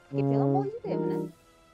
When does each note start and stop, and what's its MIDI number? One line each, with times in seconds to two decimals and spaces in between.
0.13 0.61 49
0.85 1.24 52
0.85 1.24 55
0.85 1.24 62
0.85 1.24 63
0.85 1.24 65
0.85 1.24 70